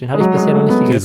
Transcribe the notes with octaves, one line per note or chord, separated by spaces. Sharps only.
G#3
F#3
G#3
A3
B3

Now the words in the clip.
Den hatte ich bisher noch nicht Der gegessen.